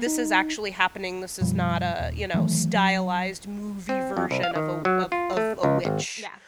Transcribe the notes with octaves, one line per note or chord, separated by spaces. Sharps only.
D#4
F#2 B2 F3 G3
D#1
D#3 E3 F#3 A3
F#3
C4
F2
C2
F5
D#3
F#3
F4
A3
C#2
G#1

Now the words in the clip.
this is actually happening this is not a you know stylized movie version of a of, of a witch yeah